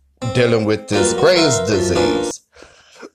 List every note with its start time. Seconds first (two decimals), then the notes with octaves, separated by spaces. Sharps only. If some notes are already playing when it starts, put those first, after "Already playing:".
0.22 C4
0.93 F#3 G3 A#3 F4 B4
1.18 F#4
1.36 A#4 B4 E5 F5 C6
1.72 F#2 F3
1.95 A#3 C#4 D4 F4 B4